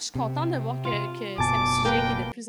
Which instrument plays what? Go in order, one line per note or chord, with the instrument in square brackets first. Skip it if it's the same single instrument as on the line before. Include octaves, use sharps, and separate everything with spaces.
[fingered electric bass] C3
[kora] F4
[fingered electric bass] F#1 B2 [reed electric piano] G#5 A5 [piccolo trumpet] D6
[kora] A#3 A#4 B4 [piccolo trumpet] G5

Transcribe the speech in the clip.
je suis contente de voir que, que c'est un sujet qui est de plus